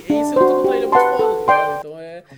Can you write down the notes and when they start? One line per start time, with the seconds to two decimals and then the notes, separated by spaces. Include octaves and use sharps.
0.10 D4
0.36 F#4 C5
0.64 G4
0.92 B4 F#5 A5 C6
1.19 A4
1.48 D5 G5 C6